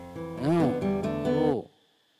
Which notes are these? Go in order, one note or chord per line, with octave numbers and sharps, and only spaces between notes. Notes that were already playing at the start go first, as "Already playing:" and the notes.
Already playing: F2 C4
E3
F2
D3 B3
E2 G3
D3 A3
E2 B3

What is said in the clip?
อ้าวสู้